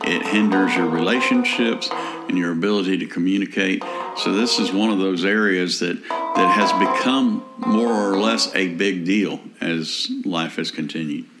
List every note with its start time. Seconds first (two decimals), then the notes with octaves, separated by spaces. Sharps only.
0.01 A3
0.25 A3
0.52 B3
0.76 A#3
0.95 B3
1.15 C4
1.34 B3
1.53 F3
1.91 E3
3.81 F3
4.00 F#3
4.19 G#3
4.39 A#3
4.57 B3
6.10 E4
6.35 F4
6.61 E4
6.85 C4
7.63 C4
7.87 B3
8.14 C#4